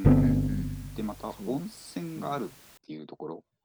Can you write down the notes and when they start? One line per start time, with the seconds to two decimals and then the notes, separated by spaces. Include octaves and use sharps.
0.05 G1 D3 B3 C4